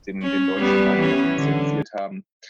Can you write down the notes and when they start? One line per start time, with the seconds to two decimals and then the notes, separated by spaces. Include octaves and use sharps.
0.23 C#4
0.58 G3 B3
0.99 E3 C#4
1.37 D3